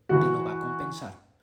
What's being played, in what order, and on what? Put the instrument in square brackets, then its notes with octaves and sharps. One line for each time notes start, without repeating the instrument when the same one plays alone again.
[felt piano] E3 F#4